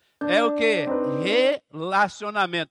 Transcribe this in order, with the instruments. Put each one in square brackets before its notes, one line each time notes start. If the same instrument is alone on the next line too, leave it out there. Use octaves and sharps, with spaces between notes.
[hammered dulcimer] D4 [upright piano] G6
[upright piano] C4 D#4 B4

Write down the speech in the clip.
É o que? Relacionamento.